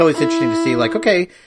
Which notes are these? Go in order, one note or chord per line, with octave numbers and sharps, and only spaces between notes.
E4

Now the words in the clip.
always interesting to see like, okay,